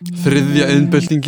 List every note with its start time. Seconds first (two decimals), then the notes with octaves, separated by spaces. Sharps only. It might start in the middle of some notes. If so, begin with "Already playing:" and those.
0.01 F3
0.18 F3
0.34 C4
0.51 E4
0.68 F3
0.84 F3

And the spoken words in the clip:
þriðja innbyltingin.